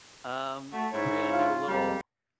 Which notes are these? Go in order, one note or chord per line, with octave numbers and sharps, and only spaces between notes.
A3 F#4
G#2 E4 C#5
F4 F5
F2 G3 G#3 A#3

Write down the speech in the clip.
Um, we're gonna do a little